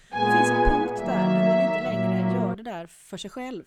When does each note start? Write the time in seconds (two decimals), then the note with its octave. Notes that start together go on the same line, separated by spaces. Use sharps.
0.13 A#2 G#3 B3 G#5
0.99 D#3 F#3 A#3 E5
1.85 A#2 F#3 A#3